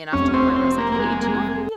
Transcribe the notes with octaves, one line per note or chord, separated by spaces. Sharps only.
F1 F2 C3 C#4
C4
C4
A#3
A#3
G#3
A#3
G#3